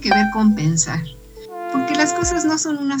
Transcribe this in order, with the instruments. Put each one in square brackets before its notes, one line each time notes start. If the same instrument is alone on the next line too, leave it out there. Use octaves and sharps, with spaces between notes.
[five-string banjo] G5
[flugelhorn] F4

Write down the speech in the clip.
que ver con pensar, porque las cosas no son una